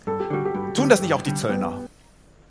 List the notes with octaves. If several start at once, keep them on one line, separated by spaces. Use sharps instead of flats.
G2 A4
G4
D3 G3 F#4
G4
G2
D3 G3
G2
D3 G3
G2 B3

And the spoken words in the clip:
Tun das nicht auch die Zöllner?